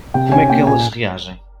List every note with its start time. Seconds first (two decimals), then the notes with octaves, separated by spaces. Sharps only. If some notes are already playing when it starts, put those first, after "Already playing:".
0.14 C3 G5
0.32 C#4 G#5
0.49 A#3 G5
0.67 A#2 G#5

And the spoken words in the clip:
como é que elas reagem?